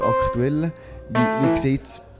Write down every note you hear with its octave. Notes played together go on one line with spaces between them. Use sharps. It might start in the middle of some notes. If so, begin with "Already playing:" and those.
Already playing: C4 C5
A3
E3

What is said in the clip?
Aktuelle. Wie, wie sieht